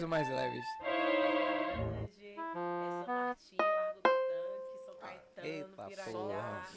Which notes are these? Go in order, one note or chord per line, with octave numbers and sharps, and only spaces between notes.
A5
D#4 E4 C5 C#5 F5
A1 D#2
E4
F3
B3
D#5
C5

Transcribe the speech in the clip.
né? os mais leves? né? Fazenda Grande, é São Martim, Largo do Tanque, São Caetano, Ah, Pirajá.